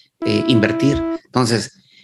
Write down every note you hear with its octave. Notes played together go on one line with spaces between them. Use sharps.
E4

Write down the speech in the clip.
eh, invertir. Entonces,